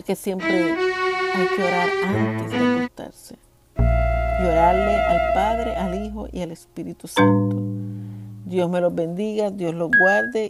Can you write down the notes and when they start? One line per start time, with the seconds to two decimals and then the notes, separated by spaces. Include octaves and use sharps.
0.41 E4
0.77 F#4
1.59 G4
2.12 A2
2.52 B3
3.79 A#1 E5 F5
7.16 A2 G3 D4 B4 A#5
9.93 G#6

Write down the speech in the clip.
es que siempre hay que orar antes de acostarse y orarle al Padre, al Hijo y al Espíritu Santo. Dios me los bendiga, Dios los guarde